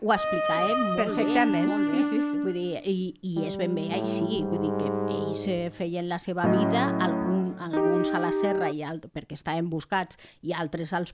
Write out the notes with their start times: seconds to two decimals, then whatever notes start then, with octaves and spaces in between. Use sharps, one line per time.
0.16 D#5
1.13 D4
3.36 G3
3.90 A2
4.38 G#2
6.44 A2 F#3 C#4 D#5
7.73 D#4 G4